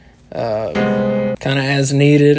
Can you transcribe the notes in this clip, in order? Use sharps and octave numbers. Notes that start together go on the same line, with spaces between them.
C3 G3 G#3 B3